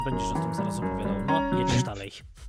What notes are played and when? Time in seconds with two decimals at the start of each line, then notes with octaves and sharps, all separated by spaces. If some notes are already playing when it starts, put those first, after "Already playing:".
Already playing: A#5
0.12 F#2
0.35 E3
0.58 G3
0.82 F#2
1.05 G3
1.28 C#4 A#5
1.52 F#3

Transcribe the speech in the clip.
będziesz o tym zaraz opowiadał. No, jedziesz dalej.